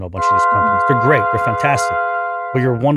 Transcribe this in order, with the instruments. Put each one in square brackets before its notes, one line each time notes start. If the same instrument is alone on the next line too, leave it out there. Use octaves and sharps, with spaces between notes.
[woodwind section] G#4 B4 F5 [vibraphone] C6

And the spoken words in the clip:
know a bunch of these mm-hmm. companies. They're great, they're fantastic, but you're one